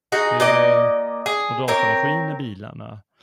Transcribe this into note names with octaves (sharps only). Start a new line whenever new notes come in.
D#4 F#4 G#4
A#2 D5 D#5
G#4
C4 A#4 C#5